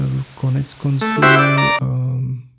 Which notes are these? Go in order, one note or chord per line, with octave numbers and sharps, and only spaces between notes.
A3
E4 F#4 G4 C5 E5
D5
D5 A#5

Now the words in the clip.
konec konců